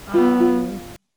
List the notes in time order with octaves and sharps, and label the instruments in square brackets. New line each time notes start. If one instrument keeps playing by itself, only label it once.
[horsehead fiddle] B3 [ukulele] F4
[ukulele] F4